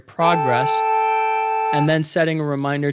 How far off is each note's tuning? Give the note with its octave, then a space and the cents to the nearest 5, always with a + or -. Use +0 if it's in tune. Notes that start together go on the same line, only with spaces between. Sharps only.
A4 +0 G5 +0